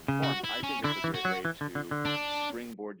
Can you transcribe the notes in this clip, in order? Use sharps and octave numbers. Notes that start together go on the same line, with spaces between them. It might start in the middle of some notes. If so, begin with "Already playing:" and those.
C#3
F#4
E4
C#4
D3 E4
E3
F#4
F#3
E3
D3
D3
D3
D4